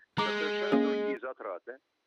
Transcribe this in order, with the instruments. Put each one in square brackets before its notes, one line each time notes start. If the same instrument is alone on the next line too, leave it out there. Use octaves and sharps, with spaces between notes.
[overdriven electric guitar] G#3 [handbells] A#5 D6
[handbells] A#3 C#4 G#4